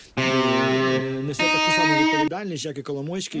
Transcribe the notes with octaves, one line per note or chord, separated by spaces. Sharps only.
C3
D#4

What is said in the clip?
е, несе таку саму відповідальність, як і Коломойський.